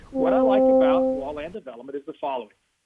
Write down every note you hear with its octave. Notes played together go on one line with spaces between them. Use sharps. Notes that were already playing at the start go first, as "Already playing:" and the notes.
C4